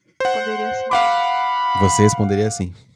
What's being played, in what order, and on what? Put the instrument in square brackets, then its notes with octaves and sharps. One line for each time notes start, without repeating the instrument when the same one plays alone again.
[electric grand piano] C5 F#5
[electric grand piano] F5 F#5 D6 [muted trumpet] B5